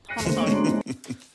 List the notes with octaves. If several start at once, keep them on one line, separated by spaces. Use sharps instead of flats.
F#6 A#6 C7 C#7 D#7
D3 A3 A#3 C5
G#3 C#5 C#6 D7 F#7
A3 D4 F#4 A#5 C6
E3 F3 G#3 C4 D#4 E4